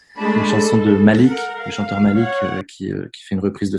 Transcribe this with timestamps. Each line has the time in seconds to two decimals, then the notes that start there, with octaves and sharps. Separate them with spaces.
0.18 G#3 A3 D4 A5 B5
0.52 A4
1.27 A#4 F#5
1.59 F5
2.15 C#5 F#5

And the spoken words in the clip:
une chanson de Malik, le chanteur Malik, euh, qui, euh, qui fait une reprise de